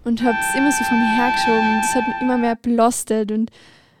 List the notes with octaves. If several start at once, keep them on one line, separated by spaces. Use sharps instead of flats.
G5 A5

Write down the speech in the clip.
und habe das immer so vor mir hergeschoben. Das hat mich immer mehr belastet und,